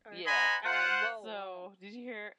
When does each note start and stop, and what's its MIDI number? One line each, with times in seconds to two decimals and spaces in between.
0.26 0.56 72
0.26 0.56 75
0.26 0.56 78
0.26 0.56 80
0.26 0.56 82
0.26 0.56 83
0.65 1.07 65
0.65 1.07 72
0.65 1.07 78